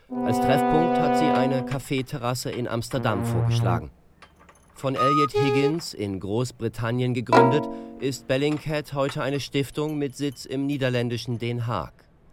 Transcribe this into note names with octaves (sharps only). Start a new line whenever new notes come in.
C3 B3
A#2
D#6
G#4
A#3 C#4 E4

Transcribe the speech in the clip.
Als Treffpunkt hat sie eine Kaffeeterrasse in Amsterdam vorgeschlagen. Von Elliot Higgins in Großbritannien gegründet, ist Bellingcat heute eine Stiftung mit Sitz im niederländischen Den Haag.